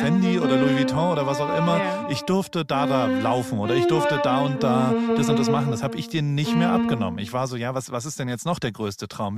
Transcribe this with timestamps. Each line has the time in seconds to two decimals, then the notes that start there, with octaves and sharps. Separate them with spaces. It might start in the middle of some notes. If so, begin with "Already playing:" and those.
Already playing: A#3
0.39 C4
0.86 D4
2.71 C4
3.65 F4
3.96 D4
4.27 C4
4.58 A#3
6.45 A#3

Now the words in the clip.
Fendi oder Louis Vuitton oder was auch immer, ja. ich durfte da da laufen oder ich durfte da und da das und das machen, das habe ich dir nicht mehr abgenommen. Ich war so, ja, was, was ist denn jetzt noch der größte Traum?